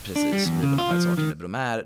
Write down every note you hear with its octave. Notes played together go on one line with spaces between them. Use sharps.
D4
G3
E2
C#3
F4
F3
D#3